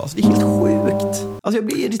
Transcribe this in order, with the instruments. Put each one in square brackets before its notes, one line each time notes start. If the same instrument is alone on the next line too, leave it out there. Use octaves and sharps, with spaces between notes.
[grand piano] G#2 [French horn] G3